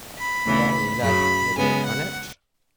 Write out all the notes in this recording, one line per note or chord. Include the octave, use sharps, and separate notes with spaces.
B5
D2 C#3 E3 B3
F#2 C#3 F#3 B5
C#3 G#3 B3 G#5
F#5